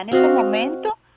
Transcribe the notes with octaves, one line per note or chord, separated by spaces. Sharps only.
C4 F#4 D#5 F5